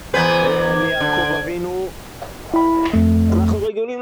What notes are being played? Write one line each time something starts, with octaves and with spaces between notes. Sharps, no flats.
E2 B3 B4 C5 G#5
G#6
D3
E4 B5
F2 A3